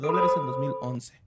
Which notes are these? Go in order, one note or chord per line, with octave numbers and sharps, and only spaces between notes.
A4
B5
D#6
C5